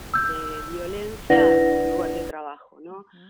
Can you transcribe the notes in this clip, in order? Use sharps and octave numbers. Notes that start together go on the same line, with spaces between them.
E6 G6
D4 E4 B4 D5 F#5 A#6